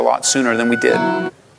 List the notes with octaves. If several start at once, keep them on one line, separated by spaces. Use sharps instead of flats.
F#5
F#3 E4